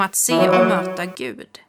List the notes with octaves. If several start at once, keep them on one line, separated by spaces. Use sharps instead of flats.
E3
F#3
F#3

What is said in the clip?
att se och möta Gud